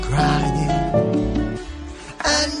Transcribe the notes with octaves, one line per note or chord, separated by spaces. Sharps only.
F3 G#3 C#4 F#5
G#5
F5
A2 F#3 A3 D5